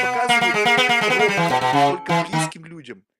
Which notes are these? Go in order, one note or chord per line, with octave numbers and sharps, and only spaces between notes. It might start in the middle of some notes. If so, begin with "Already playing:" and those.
Already playing: B3
A#3
A#3
G#3
A#3
B3
A#3
G#3
B3
A#3
G3
E3
B2
B2
C#3
E3
D#3